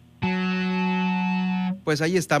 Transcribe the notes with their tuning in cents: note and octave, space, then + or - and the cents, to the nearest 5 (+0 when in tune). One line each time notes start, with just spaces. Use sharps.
F#3 +0 A5 -15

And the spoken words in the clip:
Pues ahí está.